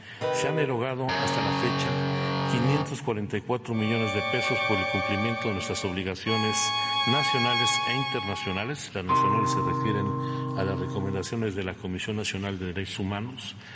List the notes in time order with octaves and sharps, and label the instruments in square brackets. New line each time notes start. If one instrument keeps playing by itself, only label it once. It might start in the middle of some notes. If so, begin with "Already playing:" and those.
[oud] C3 D#3 [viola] B4
[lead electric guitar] F#2 C#3
[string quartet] C#5 D5 G5 C#6 D6
[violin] G#5 C#6
[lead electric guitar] C3 D#3 [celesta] C6